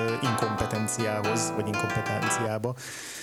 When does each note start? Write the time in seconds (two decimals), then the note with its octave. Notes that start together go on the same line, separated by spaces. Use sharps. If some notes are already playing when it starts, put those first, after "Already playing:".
Already playing: F4 G4
0.08 D4
0.24 B2 A3 C4
0.41 C4
0.58 B3
0.75 B3
0.99 B3
1.24 A2 E3 G3
1.74 F4
1.89 G4
2.06 G4
2.22 B2 G3 E4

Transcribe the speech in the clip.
inkompetenciához, vagy inkompetenciába.